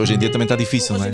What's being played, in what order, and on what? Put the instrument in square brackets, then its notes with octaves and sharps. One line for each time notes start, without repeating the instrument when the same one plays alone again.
[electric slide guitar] B2
G#4
C5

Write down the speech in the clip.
hoje em dia também está difícil, Hoje não em é?